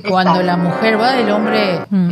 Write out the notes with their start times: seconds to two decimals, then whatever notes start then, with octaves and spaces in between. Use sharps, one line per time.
0.24 G2 D3 F#3 C#4 D#4
0.68 C4 D4
1.13 A#3 C4
1.42 B3 C#4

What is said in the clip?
que cuando la mujer va, el hombre, Mm.